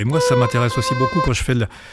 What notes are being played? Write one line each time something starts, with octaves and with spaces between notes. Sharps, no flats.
B4
C5
C5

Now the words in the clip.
Et moi, ça m'intéresse aussi beaucoup quand je fais